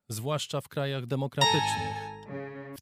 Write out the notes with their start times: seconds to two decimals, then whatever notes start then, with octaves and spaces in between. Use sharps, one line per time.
1.41 G#1 A4 G#5 A#5
2.29 C#3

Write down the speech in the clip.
zwłaszcza w krajach demokratycznych w